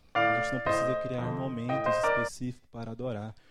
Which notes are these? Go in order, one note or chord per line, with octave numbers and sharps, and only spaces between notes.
A2 D5 F5
A2 C5 D#5
F2 D3
A2 D#5 G5
C5 D#5
A#4 D5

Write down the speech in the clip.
A gente não precisa criar momentos específicos para adorar,